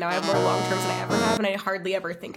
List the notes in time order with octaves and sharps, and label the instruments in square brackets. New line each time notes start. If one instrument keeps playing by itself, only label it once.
[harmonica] D#3
E3
[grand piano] B2 A#3 D#4 F#4 A#4 [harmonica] F#3
[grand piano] F#2 E3 B3 D#4 G#4 [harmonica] A#3